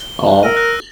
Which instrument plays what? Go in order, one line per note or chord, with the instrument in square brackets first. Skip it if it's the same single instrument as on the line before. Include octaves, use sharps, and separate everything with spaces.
[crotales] G7
[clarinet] A#4 [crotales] E6 D#7
[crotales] E6 F#6 A#6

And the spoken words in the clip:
Ja.